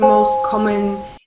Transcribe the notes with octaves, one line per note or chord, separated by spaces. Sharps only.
C5 G#5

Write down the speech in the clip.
most common